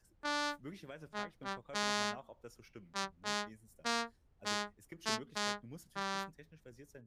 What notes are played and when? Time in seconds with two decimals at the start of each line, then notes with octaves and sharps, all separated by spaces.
0.24 D4
1.14 G#3
1.45 G3
1.74 G#3
2.95 G3
3.25 G#3
3.85 A#3
4.46 G#3
5.06 A3
5.36 G#3
5.96 G3